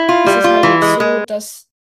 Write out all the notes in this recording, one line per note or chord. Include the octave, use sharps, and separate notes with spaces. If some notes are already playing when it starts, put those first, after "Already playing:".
Already playing: E4
F4
G3
F4
E3
G#3
G#3